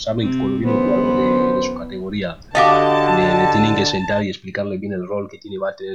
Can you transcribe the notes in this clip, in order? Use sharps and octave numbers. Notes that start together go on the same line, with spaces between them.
C3 C4
F#2 D3 E3 B3 C5
D3 D#4 F#4 G4 D#5 F5 A5 D6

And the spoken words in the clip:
Saben que cuando viene un jugador de, de su categoría, le, le tienen que sentar y explicarle bien el rol que tiene va a tener